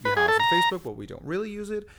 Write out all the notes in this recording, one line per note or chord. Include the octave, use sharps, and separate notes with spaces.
B4
G#4
A4
A#5